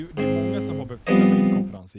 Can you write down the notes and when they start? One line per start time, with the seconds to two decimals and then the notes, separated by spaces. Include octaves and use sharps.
0.17 G#2 C4
1.07 F3 G3 B3 C4 D4 D#5